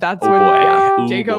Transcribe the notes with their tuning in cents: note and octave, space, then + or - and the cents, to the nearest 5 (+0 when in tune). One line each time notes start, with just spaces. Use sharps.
G4 -5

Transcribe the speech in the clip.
That's Oh, when boy. yeah, Ooh, Jacob.